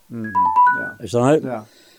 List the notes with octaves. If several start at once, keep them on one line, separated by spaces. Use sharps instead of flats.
G#6
B5
A5
B5
F#6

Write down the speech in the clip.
Mm, ja. Er Ja.